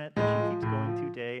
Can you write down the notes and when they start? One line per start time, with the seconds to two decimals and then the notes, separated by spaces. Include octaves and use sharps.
0.17 A2 G#3
0.40 F3
0.62 A2
0.85 F3